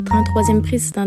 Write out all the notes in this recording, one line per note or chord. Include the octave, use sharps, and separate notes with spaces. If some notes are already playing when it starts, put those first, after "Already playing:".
Already playing: G3
F2 A#5
D#3